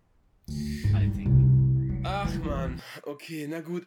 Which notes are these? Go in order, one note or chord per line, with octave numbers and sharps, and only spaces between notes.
D2
G#2
G3
C2
F#3
E3
C4